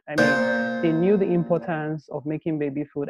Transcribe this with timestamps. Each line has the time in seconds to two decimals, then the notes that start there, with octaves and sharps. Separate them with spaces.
0.18 A#2 C5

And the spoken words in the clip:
I mean, they knew the importance of making baby food.